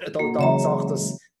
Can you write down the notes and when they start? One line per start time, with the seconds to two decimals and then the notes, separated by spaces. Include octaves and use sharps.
0.19 A#3 F#4
0.39 C#3 E3 F#3 G#3 C#5 E5 A#5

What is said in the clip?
auch die Tatsache, dass